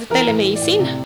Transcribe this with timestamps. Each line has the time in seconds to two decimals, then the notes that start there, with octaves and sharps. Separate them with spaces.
0.10 E3 A#4
0.28 A2
0.44 E3
0.56 D5
0.62 A2
0.79 C3